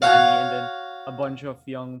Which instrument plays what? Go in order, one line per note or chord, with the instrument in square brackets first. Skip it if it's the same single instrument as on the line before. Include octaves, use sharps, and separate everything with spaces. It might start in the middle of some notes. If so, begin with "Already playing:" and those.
[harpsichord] F#4 C#5 F5